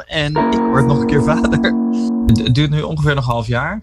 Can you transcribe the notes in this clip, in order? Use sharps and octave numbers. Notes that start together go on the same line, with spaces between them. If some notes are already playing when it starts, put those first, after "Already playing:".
A#3 C#4 E4 A#4